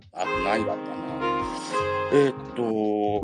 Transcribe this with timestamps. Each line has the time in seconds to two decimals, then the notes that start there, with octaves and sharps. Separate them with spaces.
0.23 D#3 C4 G#4 C5
1.20 F4 A#4
1.69 G#4 C5
2.19 D#3 G#3 C4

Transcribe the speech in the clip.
あと何があるかな。えーっと。